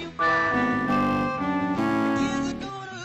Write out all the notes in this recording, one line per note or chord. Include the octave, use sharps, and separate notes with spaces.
E3 D6 F#6 A6
G#1 B3
G1 C5 G5 D6 E7
F#2 D4
A2 C#4
D#1